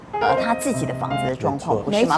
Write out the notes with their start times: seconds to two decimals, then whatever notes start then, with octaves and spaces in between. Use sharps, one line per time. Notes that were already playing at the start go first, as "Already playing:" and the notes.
0.13 G#4
0.21 A#4
0.29 C5
0.37 C4 D#5
0.74 C3
1.10 G#3 F5